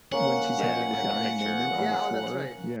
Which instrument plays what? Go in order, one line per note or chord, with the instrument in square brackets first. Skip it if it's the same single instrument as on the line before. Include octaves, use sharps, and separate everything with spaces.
[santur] A#3 C#4 [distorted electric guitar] F#5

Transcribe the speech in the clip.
when she's Yeah, having the dying moment on Yeah, the oh, floor. that's right. Yeah.